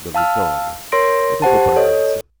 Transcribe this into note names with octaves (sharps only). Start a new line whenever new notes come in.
F5 A5 E6 F6
A#4 C#5 C6 A#6 D7
G4 C5 F#5 A5
A4 C#5 D#5